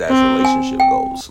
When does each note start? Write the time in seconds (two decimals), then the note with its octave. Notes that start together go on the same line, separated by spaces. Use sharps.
0.09 C4
0.45 G#5
0.80 G5